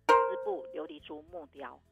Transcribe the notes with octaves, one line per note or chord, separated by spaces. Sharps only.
A#4 C5